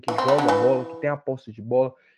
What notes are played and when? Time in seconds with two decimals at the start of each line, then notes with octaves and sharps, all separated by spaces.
0.08 E3
0.18 C4
0.28 G3
0.38 D3
0.48 E3